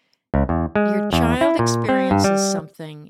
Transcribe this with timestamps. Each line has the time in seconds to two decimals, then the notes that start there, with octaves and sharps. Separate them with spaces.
0.34 C#2
0.49 E2
0.76 G#3
1.13 E2
1.41 E4
1.59 A#2
1.89 C4
2.11 G2
2.24 G3